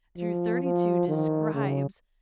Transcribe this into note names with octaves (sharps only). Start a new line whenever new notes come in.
F3
F3
D#3
C#3